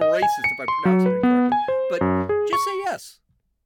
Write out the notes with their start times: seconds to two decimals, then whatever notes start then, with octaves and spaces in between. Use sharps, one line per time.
0.01 D#5
0.22 G#5
0.44 C#7
0.68 C6
0.85 F#3
1.06 B4
1.23 B3
1.52 G#5
1.68 C5
2.01 F#2
2.29 G#4
2.53 C#6